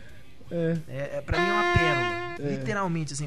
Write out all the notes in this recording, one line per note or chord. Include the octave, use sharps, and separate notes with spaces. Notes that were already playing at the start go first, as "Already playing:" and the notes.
F4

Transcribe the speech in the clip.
É, É, é, pra mim é uma pérola. É, Literalmente, assim.